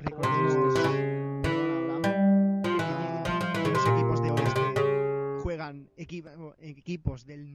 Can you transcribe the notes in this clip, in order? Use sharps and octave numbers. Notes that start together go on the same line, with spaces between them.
C3
E3
C#3
E3
G3
F3
E3
F3
F3
E3
C#3
C3
A#2
C#3
C3
C3
C#3